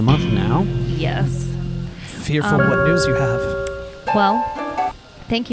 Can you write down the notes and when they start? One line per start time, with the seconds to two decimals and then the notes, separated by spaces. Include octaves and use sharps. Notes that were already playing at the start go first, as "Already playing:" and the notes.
0.08 F1 F3
2.56 A#1 G4 C#5 F6
4.07 C5 D5 G#5 A5
4.55 C#4 D4 E4 D5
4.77 G4 C#5 F#5 A5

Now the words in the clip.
a month now. Yes. Fearful Um, what news you have. Well, thank